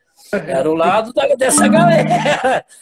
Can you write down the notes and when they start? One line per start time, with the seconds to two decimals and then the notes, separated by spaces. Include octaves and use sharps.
1.52 D4
1.58 G#3
1.63 A#3
1.69 G3
1.75 D#3